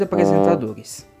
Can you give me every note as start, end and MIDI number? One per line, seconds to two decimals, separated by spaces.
0.14 0.54 43